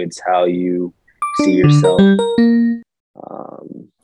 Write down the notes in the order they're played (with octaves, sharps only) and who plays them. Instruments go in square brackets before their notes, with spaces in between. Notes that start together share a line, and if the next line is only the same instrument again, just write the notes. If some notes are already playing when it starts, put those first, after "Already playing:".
[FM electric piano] D6
D4
D3
A#4
G3
A#4
A#3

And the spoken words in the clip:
It's how you see yourself. Um,